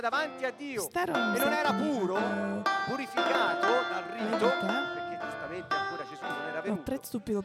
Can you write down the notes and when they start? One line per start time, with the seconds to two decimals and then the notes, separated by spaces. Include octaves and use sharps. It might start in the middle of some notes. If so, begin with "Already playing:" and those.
0.12 F3 C4
1.14 G3 C4 F4
1.40 F4
1.65 A4
2.15 E3 A3 D4
2.66 G4
3.17 G3 C4 F4
3.26 E4
3.35 F4
3.63 G4
3.68 F4
4.19 E3 A3 C4
4.33 E4
4.44 F4
4.69 F4
5.20 E3 A3 D4
5.71 G4
6.22 G3 B3 D4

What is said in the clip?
davanti a Dio V starom e non era zákone, puro, purificato dal rito, levita, perché giustamente ancora Gesù non era venuto, predstúpil